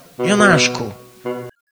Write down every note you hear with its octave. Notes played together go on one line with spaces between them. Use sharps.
B2
B2
B2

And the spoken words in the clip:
Jonaszku,